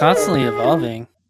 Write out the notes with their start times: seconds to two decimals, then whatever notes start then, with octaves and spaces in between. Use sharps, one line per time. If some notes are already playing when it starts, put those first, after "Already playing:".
0.01 B4
0.17 G#4
0.65 E4